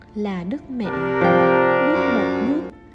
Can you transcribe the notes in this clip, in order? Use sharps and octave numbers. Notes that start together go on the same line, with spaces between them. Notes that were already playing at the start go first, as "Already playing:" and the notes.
C3 D4 A#4
F3 G5
F#2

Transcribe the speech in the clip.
là đất mẹ. Bước một bước,